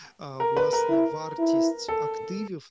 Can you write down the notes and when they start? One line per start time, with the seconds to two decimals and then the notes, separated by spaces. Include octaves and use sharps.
0.40 A#4
0.57 B4
0.73 A#4
0.89 E4
1.39 E4
1.88 A4